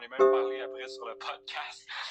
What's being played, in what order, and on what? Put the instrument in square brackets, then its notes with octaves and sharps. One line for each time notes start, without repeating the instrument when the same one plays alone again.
[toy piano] D4 G4 C5 E5 D#6